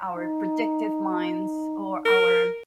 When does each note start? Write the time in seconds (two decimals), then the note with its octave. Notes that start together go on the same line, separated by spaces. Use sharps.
0.16 D#4
2.06 A#4